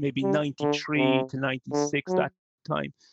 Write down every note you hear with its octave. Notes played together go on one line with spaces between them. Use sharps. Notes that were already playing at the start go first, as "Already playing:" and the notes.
G3
D3
C3
D3
F#3